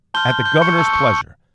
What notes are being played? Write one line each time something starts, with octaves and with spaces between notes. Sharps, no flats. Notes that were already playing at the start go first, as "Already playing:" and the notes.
A5 C6 F6 G6 G7
G6 G7
C#6 C#7
A5 C#6 E6 G6 C#7
C#6 C#7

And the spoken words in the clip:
at the governor's pleasure.